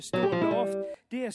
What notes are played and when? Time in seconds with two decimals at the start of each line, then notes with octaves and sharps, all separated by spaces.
0.13 F#3
0.23 G4
0.32 F3
0.41 E4
0.51 G3